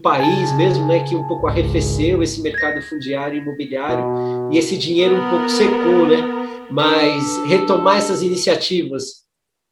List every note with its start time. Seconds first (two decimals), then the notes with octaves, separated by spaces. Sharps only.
0.20 C#3 G#5 A5
1.41 G#1 C#2
2.54 G#6 A#6
3.89 B2
5.00 B3 A#4
6.79 D4 A4 B4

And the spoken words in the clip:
país mesmo, né, que um pouco arrefeceu esse mercado fundiário e imobiliário, e esse dinheiro um pouco secou, né? Mas retomar essas iniciativas